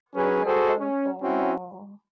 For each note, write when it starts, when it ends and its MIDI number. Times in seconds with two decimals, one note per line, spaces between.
0.15 0.40 54
0.15 0.40 61
0.15 0.40 68
0.15 0.40 71
0.45 0.73 66
0.45 0.73 68
0.45 0.73 69
0.45 0.73 72
0.78 1.09 61
1.22 1.54 60
1.22 1.54 61
1.22 1.54 64
1.22 1.54 66